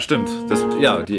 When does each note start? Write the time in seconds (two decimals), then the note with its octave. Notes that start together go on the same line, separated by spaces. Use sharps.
0.14 A#3
0.51 A#2 G#4
0.87 G#3